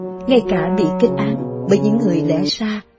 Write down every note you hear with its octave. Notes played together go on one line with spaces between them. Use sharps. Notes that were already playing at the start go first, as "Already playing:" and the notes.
Already playing: F#3
F#3
C#3
B2
C#3
D3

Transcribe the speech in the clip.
ngay cả bị kết án bởi những người lẽ ra